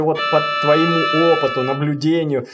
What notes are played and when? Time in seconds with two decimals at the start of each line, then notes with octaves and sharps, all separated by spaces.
0.16 D5 E6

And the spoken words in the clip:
вот по твоему опыту, наблюдению,